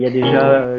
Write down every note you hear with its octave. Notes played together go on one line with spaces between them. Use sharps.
C3 D#3 A#3 C#4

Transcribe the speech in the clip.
y a déjà